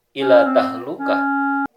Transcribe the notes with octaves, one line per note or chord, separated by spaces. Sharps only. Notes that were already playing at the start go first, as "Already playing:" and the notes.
C#4
C4
C#4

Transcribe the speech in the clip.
ila tahlukah.